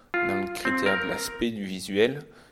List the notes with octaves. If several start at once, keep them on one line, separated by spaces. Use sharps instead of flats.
F4
C4
A#4